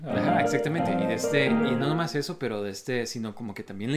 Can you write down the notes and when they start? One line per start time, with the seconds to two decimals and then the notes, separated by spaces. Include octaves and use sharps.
0.09 F2 D#3 G3 D4 C5 D#5
0.26 D5 F5
0.44 A#4 D5
0.66 G5
0.78 G2 F3 C4 D#4 D5 F5
1.01 C5 D#5
1.16 C5
1.23 A#4 D5
1.36 G#4
1.46 D#3 A#3 D#4 G4 A#4
1.63 G#4 C5
1.80 F4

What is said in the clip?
Ajá, exactamente. Y de este, y no nomás eso, pero de este, sino como que también la